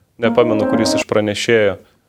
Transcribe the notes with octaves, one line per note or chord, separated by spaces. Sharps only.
A#3
D#4
C#4
C4
A#3 C#4
C4 D#4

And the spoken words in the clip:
nepamenu, kuris iš pranešėjo,